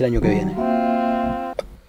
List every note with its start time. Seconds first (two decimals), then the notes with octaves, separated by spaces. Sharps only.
0.22 D#3 F#3 G3
0.56 A#3 C4 F4 F#4 E5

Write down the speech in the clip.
el año que viene.